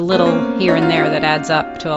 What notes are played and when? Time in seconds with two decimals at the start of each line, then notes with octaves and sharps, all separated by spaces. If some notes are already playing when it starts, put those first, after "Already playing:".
0.11 A3 B3
0.19 C#4
0.26 A#3 C4
0.68 C#4 D#4
0.78 F#4
0.82 D#4 F4
0.96 F4 G4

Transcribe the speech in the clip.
little here and there that adds up to a